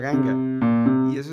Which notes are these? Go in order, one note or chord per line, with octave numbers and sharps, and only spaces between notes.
C3
A#2
C3